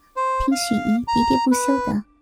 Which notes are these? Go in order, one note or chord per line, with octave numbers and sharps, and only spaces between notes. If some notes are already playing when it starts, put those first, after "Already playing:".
C5
F5
A#5
B4